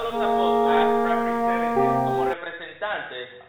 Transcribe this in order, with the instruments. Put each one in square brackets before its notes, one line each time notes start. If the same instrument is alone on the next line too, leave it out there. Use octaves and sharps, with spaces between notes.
[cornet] A#3 [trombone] G#4
[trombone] C3 [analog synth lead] G4